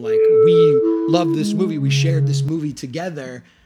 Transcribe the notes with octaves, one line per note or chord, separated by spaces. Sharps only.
A4
E4
G#3
C#3